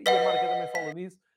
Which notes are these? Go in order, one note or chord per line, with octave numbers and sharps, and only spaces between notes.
B4 D#5 F#5 B6
B6